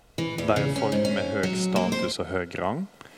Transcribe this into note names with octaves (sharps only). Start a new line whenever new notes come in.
E3
E2
C#3
C#4
G#2
C#4
F#3
A#3
C5